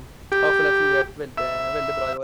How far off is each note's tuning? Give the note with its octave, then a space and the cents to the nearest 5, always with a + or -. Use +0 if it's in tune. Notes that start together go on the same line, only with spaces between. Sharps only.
G4 +0
E5 +5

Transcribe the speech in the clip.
har det fungert veldig, veldig bra i